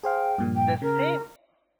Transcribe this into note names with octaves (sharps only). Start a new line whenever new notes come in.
G#4 C5 F5 G5
G2 A#2 F3
G5
C#3 A#4